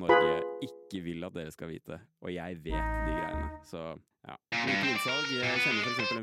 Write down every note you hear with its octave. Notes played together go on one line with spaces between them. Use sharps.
F4 G#4 B4 B5
A1 D#4
D2
A#2
G2
C4
D5
A#4
A#4
A#2
B3
G#3
D5
C5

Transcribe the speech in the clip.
Norge ikke vil at dere skal vite, og jeg vet de greiene. Så ja. Lite innsalg. Jeg kjenner eksempel